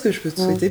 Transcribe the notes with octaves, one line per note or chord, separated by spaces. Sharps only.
F#3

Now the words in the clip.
que je peux te souhaiter